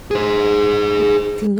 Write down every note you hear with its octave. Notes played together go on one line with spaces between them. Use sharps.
G#4 C5